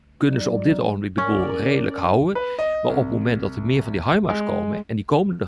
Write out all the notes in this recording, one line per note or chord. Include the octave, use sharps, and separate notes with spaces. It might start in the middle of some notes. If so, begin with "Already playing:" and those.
F#3 D#4 D5
C#4 A#4 D5
B4
D#5
C2
G#3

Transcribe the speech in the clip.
kunnen ze op dit ogenblik de boel redelijk houden. Maar op het moment dat er meer van die HIMARS komen, en die komen er